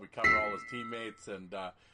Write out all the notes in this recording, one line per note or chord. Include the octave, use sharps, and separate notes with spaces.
E6 B6 C7